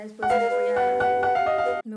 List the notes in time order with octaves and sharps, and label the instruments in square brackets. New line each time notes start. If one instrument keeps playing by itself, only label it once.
[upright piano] F#5
[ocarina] B4 [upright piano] F5
[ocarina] A#4
B4
[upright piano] F#5
F#5
F#5
F5
D#5
F5
[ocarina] B4